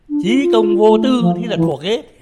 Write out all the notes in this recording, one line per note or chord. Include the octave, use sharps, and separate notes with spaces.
D4
F4
F4
A3
F3
E3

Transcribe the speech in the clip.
trí công vô tư thì là thuộc hết.